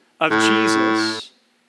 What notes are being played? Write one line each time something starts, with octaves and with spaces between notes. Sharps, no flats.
A2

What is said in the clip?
of Jesus